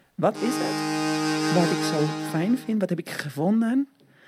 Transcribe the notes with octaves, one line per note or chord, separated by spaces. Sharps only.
D#3 G#3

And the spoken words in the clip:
wat is het? Wat ik zo fijn vind, wat heb ik gevonden?